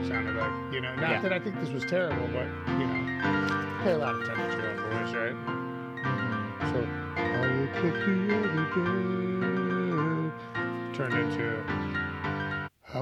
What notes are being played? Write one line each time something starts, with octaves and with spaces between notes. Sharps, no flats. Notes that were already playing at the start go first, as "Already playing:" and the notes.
Already playing: F2 C3 A#3
G6 C7
F6 A#6
C3 A#3 C6 F6
G6
A#2 F3 C4 F6 A#6
G6 C7
G6 C7
C3 A#3
G6 C7
F2 D3 A#3
C3 F3 C4
C7
A#6
G2 D3 G3 A#3 G6
F6 A#6
F6
D6 G6
A#2 A#3
F6
D6 G6
F6 A#6
G2 F3 A#3 G6 C7
F6 A#6
G6
F6 A#6
D6 G6
A#2 F3 A#3 G6
F6
D6 G6
C3 F3 A#3 C6 F6
A#6
G2 G3 C4 D6 G6
F6 A#6
D6 G6
F2 D3 A#3
G2 F3 A#3 C7
A#6
G6
F6 A#6
A#2 G3 A#3
G6
F6 A#6
G2 G3 A#3 G6 C7
F6 A#6
D6 G6
C6 F6
A#2 A#3 D6 G6
C3 G3 A#3 F6 A#6
D6 G6
D6 G6
D6
A#2 F3 A#3 C6 F6
A#2 F3 C4 F6 A#6
G2 D3 A#3 F6 A#6
F2 D3 G3
F6 A#6
G2 D3 G3
G6
F6 A#6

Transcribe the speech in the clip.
sounded like. You know, not Yeah. that I think this was terrible, but you know, pay a lot of attention to your own voice, right? And Mm-hmm. so I woke up the other day turned into I